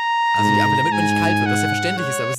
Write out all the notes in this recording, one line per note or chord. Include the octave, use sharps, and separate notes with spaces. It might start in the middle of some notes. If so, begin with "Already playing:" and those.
Already playing: A#5
G#2
G#2 G#5
F#5
C#5